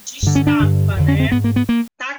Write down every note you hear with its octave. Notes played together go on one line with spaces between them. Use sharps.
G2 D3
C#4
D4
G2 D3
F2 D3
C#4
C4
G#2 B3
A#3
B3
A#3